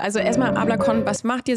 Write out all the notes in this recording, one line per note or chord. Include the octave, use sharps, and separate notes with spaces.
F#3 D#5
C#3 D5
G2 D5
D3 D5
G#1 C#5
C5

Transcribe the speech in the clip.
Also erstmal Ablacon, was macht ihr?